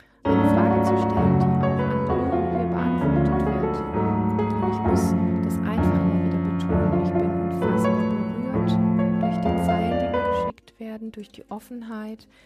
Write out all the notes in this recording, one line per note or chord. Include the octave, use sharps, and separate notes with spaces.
G#2 F#3 A3 C#4
D4
F4
F#4
F#4
F#4
F#2 C#3 F#3 A3 F#4
F#4
C#5
B4
F2 F3 G#3 F#4
F4
F4
B3
D2 D3 G#3 C#4
F4
F#4
G#4
A4
G#2 F#3 A3
G#4
F#4
F#2 F3 A3 F4
F#2 D3 F3
F#2 D3 F3 D4
F4
F4
A2 F#3 A3 B4
C#5
A2 F3 A3
C#5
F5
F2 F3 G#3 F5
F5
D5
B4